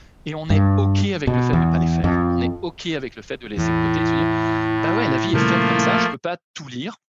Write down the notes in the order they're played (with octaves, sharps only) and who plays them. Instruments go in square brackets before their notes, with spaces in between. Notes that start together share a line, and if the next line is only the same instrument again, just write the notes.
[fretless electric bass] G2
B2
E2
F2
[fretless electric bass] E2 [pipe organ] A2 [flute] E4
[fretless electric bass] A#2 C#3 G3 [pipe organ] F3 A3 A#3